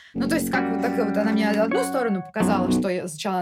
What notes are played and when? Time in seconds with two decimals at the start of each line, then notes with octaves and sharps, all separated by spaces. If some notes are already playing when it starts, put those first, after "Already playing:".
0.15 F#1
0.53 F#2 G3 A#3 F#4
1.71 C#5 F#5
2.40 B1 F#2 F3 F#3
2.67 B1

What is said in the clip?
Ну, то есть, как вот так вот она мне одну сторону показала, что я, сначала